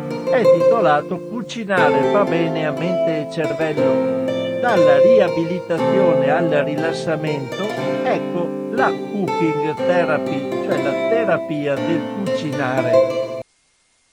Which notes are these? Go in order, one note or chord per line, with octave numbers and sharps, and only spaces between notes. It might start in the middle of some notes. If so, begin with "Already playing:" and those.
Already playing: D3 F3 A#3
A#4
C5
C5
C5
E3 A3 C4 A4
G4
F4
E4
E4
G4
A2 F3 C4 A#4
D5
D5
C5
A#4
C3 E3 A3 C4 A4
G4
A#4
D5
E4
F4
D3 G3 C4 G4
G4
A4
A2 G3 C4
G4
F4
F4
E4
A#2 A3 C4 D4
C4
D4
E4
C5
D5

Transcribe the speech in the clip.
è titolato Cucinare fa bene a mente e cervello dalla riabilitazione al rilassamento, ecco la cooking therapy, cioè la terapia del cucinare.